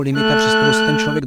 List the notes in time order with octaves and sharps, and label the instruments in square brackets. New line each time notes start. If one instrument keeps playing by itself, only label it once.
[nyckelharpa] A3 [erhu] F#6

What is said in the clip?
limita, přes kterou se ten člověk